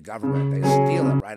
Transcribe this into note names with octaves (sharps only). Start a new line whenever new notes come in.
C#3
F#3 C#4 G#4
C#3